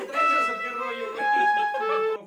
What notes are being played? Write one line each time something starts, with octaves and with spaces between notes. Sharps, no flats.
E5
C5
G#5
A4